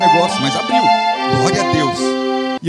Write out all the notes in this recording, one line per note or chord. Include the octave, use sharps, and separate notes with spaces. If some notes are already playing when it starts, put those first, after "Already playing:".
Already playing: G3 F5 A5
A3 D5 G5
F5 A5
C4 G4
F4
C4 G4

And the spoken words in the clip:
negócio, mas abriu. Glória a Deus. E